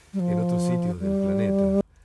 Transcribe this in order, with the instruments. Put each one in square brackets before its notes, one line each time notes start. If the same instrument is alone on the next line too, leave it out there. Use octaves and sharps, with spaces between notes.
[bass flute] G3
F3
G3